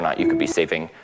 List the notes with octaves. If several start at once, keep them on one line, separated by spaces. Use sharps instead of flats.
E4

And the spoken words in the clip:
not you could be saving